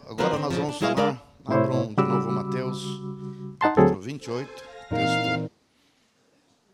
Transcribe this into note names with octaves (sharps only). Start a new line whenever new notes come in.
F3 F#3 C4 F4 A#4 B4
D#3 C4
A#2 C#3 F3
D4
G3 G#3 E4 G#4 D#5 F5
G#3 D4 A#4 D5 D#5 F5
A2 C3 E4 C5 C#5
C#3 G3 F#4 B5 D6 E6
D#4 F#5 A5 C6
D2 F#3 C4 G#4 A4
A4 C5 G#5
F5 A#6
A#2 E3 C4 D#4 A#4 F5